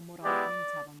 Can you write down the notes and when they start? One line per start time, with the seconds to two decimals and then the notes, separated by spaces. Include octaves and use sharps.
0.24 G#3 B3 E4 G4 D5